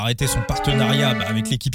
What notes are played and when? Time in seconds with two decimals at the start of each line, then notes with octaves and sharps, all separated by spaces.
0.20 C#4 B4 C5
0.52 D4 G#4 G5
0.70 A3 G#4 D5 E5 F#5
1.25 A3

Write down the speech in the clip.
arrêter son partenariat bah, avec l'équipe